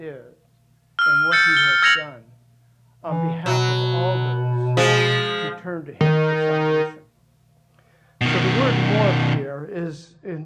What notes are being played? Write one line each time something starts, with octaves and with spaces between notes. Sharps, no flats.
E6 F6
E6 G6 A6 C#7
G7
E6 G#6 A#6 C#7 F7 F#7
E3
B2 F#3
F3 G#3
D#3
B2 D#3